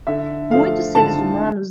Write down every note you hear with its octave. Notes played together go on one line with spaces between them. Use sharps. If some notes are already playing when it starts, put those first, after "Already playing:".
D3 E5
F3 A3 F5
D3 A5